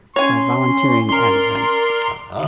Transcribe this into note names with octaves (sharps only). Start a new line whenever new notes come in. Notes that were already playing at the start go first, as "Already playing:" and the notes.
C#4 C#5 G#5 C6
A#4 D5 C6